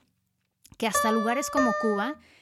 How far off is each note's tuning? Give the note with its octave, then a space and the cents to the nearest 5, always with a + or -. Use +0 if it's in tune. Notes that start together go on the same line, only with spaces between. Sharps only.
D5 -25
D5 +45